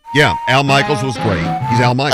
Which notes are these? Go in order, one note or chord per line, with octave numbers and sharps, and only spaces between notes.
A#5
G#3 G#5
E3 C4
F#5
C2 A5